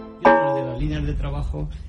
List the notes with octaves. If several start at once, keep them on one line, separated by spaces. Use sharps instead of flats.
E4 G#4 C#5 G#5 B5